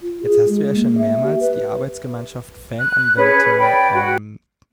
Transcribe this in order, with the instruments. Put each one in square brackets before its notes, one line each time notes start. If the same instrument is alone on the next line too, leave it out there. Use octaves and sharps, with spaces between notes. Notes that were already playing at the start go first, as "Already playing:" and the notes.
[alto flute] F4
G#4
G#3
A#3
E5
G4
B4
[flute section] F#6
C#4 G#4 B4
D5 G5 B5
F#4